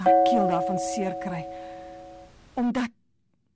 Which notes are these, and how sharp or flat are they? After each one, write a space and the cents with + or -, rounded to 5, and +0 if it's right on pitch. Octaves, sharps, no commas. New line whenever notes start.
E4 +0 C#5 +0 F#5 -20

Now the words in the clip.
haar keel daarvan seer kry. Omdat